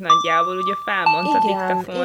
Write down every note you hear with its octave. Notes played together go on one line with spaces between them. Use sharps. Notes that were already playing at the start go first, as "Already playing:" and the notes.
D6
A5